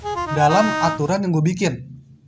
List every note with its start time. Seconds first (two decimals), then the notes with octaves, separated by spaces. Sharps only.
0.04 G#4
0.15 F4
0.27 D#4
0.38 G#5
0.49 D#4